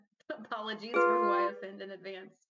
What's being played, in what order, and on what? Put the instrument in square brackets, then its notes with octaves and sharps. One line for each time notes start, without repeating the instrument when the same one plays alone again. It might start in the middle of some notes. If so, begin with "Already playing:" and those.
[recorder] F4 [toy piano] G#4 B4